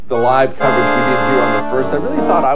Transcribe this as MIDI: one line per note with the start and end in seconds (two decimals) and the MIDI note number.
0.14 0.50 46
0.14 0.43 85
0.14 0.43 90
0.60 1.92 57
0.60 1.92 62
0.60 1.59 68
0.60 1.59 72
0.60 1.59 77
1.75 2.43 42
2.16 2.43 50
2.16 2.43 58
2.16 2.43 63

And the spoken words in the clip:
the live coverage we did here on the first, I really thought I